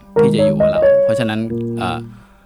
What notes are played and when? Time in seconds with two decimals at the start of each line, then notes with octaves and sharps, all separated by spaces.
0.16 D#3 G#3 A#4
0.38 C#5
0.60 D#5
0.75 D#5
0.82 C#5
1.49 A#2 A#3